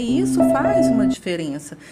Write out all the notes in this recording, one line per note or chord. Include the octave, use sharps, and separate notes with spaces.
C3
C3 E5
E5
C3